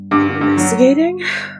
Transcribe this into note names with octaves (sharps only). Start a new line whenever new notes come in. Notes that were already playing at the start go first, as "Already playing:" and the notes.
G2 D6
D3
G2
F#3